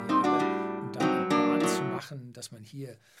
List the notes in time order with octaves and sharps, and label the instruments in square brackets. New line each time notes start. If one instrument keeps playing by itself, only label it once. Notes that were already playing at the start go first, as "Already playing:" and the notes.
Already playing: [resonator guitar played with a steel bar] A#2 G3
C4 D#4
D4 F#4
A2 G3
G2 F#3 C4 D#4
A#3 D4
A2 F#3